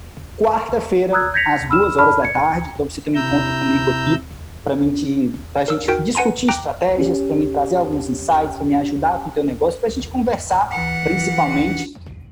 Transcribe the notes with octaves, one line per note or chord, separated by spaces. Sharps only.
A#5 D#6 E6 F#6 G#6
G6 G#6 A#6 B6 C#7 F7
B5 E6 F6 E7
A5 B5 F6
G#6 C#7
C3 E4 A#5 E6 G6
A#4 E6
D#4 F#4 A#4 G5 G6
B4 F#5 G#5 A#5 C6
G5 A#5 D6 F#6
C#4 G4
E3 F#5